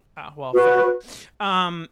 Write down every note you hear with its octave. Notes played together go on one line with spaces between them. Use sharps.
F#4 B4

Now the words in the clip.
Ah, well, fair. Um.